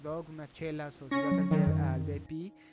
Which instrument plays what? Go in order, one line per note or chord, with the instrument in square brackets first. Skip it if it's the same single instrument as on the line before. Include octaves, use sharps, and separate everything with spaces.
[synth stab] C#4 C#6 A#6
[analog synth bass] F#3
[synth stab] D#3 [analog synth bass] F#3
[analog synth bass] F#2